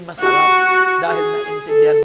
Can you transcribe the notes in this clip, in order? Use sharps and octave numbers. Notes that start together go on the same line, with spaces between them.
F#4
G#4
A4